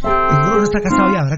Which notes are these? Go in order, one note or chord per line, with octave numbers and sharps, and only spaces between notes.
C4 G4 A4 E5
G#4
C4 D#4 F4